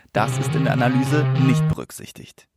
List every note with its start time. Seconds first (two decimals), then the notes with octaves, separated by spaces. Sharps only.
0.16 C3
0.22 C#3
0.32 C3
0.41 C#3
0.50 D#3
0.64 C#3
0.79 C#3
1.06 C3
1.35 D#3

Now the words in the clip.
Das ist in der Analyse nicht berücksichtigt.